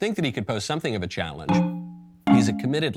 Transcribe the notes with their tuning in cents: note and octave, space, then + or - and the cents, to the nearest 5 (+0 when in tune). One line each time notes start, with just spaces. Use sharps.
F3 +0 D4 +0 G#5 -10
G#3 +10 C#4 +0 F5 +0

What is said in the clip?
think that he could pose something of a challenge. He's a committed